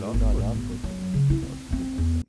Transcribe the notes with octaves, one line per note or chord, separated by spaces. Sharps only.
G1
A2
G1
F#3
C#3
E4
C4
C4
E2